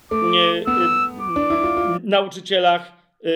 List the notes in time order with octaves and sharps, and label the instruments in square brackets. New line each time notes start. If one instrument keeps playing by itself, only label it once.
[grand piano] A3 [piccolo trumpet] D6
[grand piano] B3 [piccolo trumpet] E6
[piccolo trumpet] D6
[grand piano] D4
E4
F4
F4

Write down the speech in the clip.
e, nauczycielach